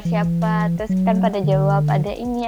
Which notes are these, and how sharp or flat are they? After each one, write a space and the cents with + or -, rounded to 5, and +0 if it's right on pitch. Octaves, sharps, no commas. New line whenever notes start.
E3 +45
F#3 +15
D3 +20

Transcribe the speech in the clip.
siapa terus kan pada jawab ada ini